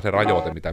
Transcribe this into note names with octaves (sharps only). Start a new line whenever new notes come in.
D3
D#3 A#4 C#5 F#5 A5 C#6